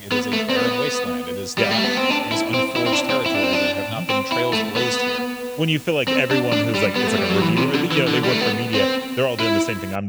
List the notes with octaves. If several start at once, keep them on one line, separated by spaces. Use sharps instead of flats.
B3
A3
C4
B3
G3
A3
B3
C4
D4
E4
C4
E4
C4
D4
C4
E4
D4
C4
D4
C4
E4
A3
B3
C4
D4
D4
G3
B3
A3
G3
F#3
E3
C3
D3
E3
D3
G3
A3
B3
C4
E4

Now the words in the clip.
It is a barren wasteland. It is Yeah. not. It is unforged territory. There have not mm-hmm. been trails blazed here. when you feel like everyone who's like it's like a reviewer you know they work for media they're all doing the same thing i'm